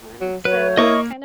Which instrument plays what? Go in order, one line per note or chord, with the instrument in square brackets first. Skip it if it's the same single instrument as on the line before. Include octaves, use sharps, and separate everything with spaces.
[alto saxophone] F#3
[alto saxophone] F#3 [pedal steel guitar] B4 [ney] C#5
[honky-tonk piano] A#3 [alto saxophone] E4 [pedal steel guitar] D#5 C#6 D#6